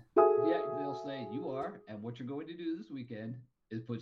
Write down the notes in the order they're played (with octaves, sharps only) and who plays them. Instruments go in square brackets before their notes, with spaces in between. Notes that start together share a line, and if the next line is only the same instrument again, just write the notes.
[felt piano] F#4 G#4 A4 E5 G#5 D#6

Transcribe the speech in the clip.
Yeah, they'll say you are, and what you're going to do this weekend is put